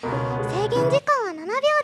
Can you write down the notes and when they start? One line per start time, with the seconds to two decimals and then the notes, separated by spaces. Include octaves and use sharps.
0.03 C#2 B2 A#4
0.12 C#4
0.31 B3
0.39 G#3
0.76 C#3 E3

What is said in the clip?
制限時間は7秒で